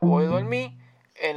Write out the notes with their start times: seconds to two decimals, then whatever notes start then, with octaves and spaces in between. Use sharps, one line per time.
0.02 F3
0.31 B2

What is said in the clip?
Boedo en mí, en